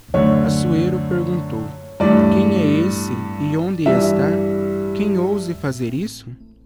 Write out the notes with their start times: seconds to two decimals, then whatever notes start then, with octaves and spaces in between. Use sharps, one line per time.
0.14 F#2 D3 A3 C#5
2.00 G2 E3 A3 D5
3.86 G2 E3 G3 E5